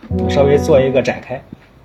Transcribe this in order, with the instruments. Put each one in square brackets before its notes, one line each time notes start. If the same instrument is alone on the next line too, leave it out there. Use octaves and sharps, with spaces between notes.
[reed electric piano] F2 [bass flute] F#3 [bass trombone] B3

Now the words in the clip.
我们稍微做一个展开。